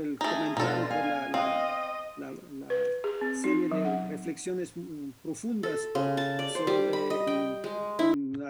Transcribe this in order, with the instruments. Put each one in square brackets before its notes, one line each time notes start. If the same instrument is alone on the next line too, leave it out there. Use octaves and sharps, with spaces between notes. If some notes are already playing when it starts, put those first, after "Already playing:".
[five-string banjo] A3 D#4 [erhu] G#4
[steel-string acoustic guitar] B2 D4 [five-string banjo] D#4 A4 [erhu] F4
[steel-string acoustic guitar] F5 [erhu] G#5
[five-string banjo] C4 [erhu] D#5 [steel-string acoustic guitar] F5
[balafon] B4
G#4
C4
D#4
F#3
F#5
[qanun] A4
C#3
A5
D5
C5
G3
B5
D#5
G5
G#3
E4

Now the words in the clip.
el comentario, por la, la, la, la serie de reflexiones mm, profundas sobre mm, una